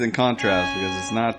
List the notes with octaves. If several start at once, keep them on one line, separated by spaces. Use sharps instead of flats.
C#4 G#5